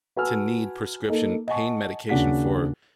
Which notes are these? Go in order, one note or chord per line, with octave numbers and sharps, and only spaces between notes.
F#4 B4 G#5 A5 E6 F6
A#3 D#4 A4
D#5 F#5 G#5 A5 C#6
D#2 C#3 D4 F#4 F#5 B6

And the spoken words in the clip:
to need prescription pain medication for